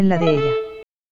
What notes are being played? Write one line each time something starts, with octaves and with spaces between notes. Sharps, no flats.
E4
G#4
E5
D#4
A4